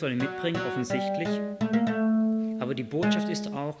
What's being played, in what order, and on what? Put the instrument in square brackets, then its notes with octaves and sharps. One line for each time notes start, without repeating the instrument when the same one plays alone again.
[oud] F#3
F#3
G3
G#3
A3
A#3
A3
G#3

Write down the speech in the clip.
soll ihn mitbringen, offensichtlich. Aber die Botschaft ist auch